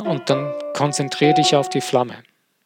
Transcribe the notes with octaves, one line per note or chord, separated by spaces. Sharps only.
F4 E5 B5
D4 C5 D5
F#4
F4 C5 F#5
F4 F#4